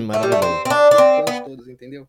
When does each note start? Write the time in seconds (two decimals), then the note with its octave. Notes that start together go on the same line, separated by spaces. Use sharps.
0.14 A3
0.23 G3
0.32 A3
0.42 C4
0.65 C4
0.70 D4
0.91 D4
0.98 C4
1.27 B3